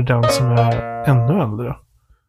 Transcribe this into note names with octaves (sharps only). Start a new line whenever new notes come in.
D#4
A#2 C#4
A#3
A#2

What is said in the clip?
den som är ännu äldre.